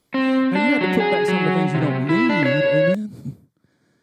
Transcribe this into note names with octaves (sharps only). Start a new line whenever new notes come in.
C4
D4
F#3
G#4
F#3
C3
E4
D4
C#5